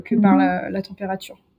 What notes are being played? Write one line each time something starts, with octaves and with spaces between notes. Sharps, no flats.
A#3
G#3
G3
C#4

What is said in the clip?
que par la, la température.